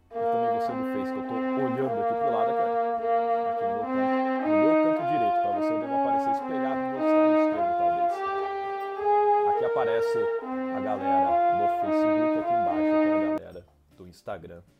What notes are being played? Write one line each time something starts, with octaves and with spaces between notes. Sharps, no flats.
A#3
C4
C4
A#3
A#3
A#3
C4
D#4
F4
D#4
C#4
C4
D#4
F4
G4
G4
G#4
A#4
C4
C#4
F4
D#4
F4
D#4